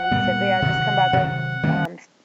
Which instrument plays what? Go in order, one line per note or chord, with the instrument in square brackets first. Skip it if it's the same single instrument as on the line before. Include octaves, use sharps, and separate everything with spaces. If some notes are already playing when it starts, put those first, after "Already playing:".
Already playing: [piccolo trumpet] F#5
[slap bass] A#2 G3 B3
C3 D#3 F#3
[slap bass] C3 D#3 F#3 [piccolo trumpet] F#5
[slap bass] D#3 G3 A#3 C#4